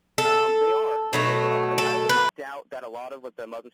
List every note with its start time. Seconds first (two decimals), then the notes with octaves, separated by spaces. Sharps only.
0.18 A4
1.13 B2 F#3 A3
1.78 A4
2.09 B4